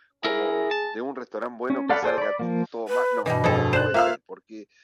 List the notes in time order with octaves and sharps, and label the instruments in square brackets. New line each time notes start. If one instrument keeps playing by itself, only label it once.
[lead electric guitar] E4 A#4 [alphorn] G#4
[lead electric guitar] A5
[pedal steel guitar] C#4
A4 D5 F5 F#5 B5
G#4 A4 C5 D5
D5 B5
F3 A#3
[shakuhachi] B4
[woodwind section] G2 B2 [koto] E3 G3 [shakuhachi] D#5
[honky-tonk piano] F2 [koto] E3 G#3 A4
[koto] C5 [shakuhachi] D5 [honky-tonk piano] F#6 E7
[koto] A#3 [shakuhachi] F4 [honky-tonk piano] E5 F5 E6